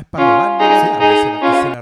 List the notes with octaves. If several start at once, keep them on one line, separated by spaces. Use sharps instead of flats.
C#4 F4
D#4 G#4
D#4 G#4
C#4 F4